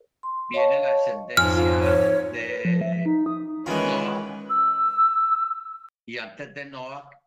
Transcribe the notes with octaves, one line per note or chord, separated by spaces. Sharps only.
C6
C#5 D#5 F5 A5 C#6
F2 G#2 G#5 F6
F4
C#5
B4
F3
E5
B6
D#4
D#6
D#3 E3 G#3 C#4 F4 B4
E6